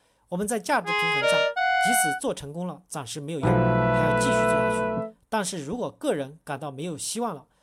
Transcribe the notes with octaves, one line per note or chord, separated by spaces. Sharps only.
G#4 C6
A#4 D5 D#5
F5 F#5
B1 B2 F3 A3 B4 E5